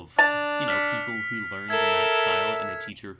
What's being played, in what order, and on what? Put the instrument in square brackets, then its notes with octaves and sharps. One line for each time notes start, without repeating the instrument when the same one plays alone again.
[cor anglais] D4 [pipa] A5 [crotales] F7
[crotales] F6 B6 C#7
[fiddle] A4 A#4 [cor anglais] E5 [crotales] G#6